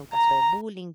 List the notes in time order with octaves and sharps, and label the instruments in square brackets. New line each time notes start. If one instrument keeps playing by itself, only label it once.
[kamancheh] A#5